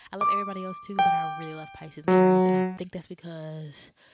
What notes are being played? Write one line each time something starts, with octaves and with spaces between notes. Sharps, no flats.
D6
G5
F#3